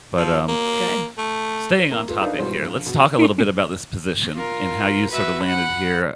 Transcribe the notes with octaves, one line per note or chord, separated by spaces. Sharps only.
F3
A#3
A3
A#3
F4 A4 B4
D4 D#4 A#4 B4 D5 F5
G2 B2 E3 G#3 C5 C6
A#1
B2
F4 A#4
F#4 B4 E5
F#5 B5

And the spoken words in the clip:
But um, good. Staying on topic here, let's talk a little bit about this position and how you sort of landed here.